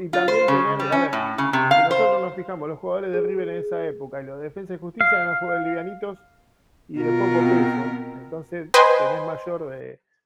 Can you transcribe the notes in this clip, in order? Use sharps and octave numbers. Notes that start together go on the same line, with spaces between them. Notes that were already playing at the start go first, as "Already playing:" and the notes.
F4
C5
C#3
G3
C#4
A2
C#3
C3
F5
C5
G#4
F5
B2 F4 A#4
C4
B4 C5 D#5 G5 G#5 C6